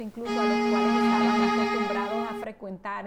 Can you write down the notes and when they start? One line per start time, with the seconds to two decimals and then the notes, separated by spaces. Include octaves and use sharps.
0.25 A#3 G#4